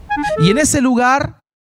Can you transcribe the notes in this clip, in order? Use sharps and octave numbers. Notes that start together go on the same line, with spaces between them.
G#5
D4
G#5
D#5
A4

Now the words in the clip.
Y en ese lugar